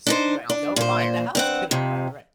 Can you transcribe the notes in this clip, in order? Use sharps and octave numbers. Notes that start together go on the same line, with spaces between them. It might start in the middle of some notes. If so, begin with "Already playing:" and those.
D4 D#4 C5
D4
A#2 C5
G2 C4 F#5
F2 C3